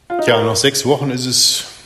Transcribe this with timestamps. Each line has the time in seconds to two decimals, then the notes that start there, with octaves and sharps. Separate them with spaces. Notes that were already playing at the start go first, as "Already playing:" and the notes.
0.10 F4
0.19 D#4
0.28 A#4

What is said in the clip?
Ja, nach sechs Wochen ist es